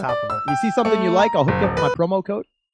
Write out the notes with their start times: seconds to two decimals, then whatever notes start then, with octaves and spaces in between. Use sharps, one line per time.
0.09 D5
0.30 E6
0.48 G5
0.85 A3
1.19 A#5
1.48 F#1
1.63 D1
1.77 B4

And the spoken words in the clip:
top of it. If you see something you like, I'll hook you up with my promo code,